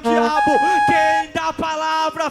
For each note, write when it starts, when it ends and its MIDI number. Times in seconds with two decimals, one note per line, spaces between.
0.05 0.27 58
0.36 1.20 80